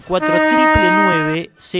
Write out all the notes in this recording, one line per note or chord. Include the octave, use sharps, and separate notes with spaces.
D#4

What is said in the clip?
4999